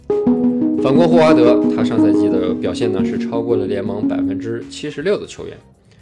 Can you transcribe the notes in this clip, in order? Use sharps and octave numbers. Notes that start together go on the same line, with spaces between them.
G#4
B3
B3
D#4
G#4
B3
B3
D#4
G#4
B3
B3
D#4
G#4
B3
B3
C#4
F#4
A#3
A#3
C#4
F#4
A#3
A#3
C#4